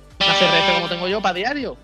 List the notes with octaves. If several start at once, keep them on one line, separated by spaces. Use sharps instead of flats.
G3